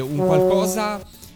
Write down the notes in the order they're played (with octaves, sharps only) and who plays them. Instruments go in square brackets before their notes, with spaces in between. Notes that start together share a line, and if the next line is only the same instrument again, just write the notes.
[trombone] F#3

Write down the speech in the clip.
un qualcosa